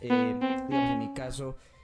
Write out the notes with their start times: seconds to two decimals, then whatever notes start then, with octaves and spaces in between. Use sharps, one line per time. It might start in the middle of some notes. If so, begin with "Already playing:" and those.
0.10 B3
0.41 C4
0.72 C#4